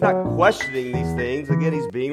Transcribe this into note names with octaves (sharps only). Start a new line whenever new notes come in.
F#3
A#1
F#7
B6
E2
A#6
E3
A#4